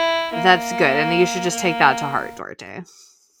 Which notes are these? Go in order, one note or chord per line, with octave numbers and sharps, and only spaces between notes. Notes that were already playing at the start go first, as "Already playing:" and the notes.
Already playing: E4
A#3
A#3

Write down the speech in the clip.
that's good. And you should just take that to heart, Duarte.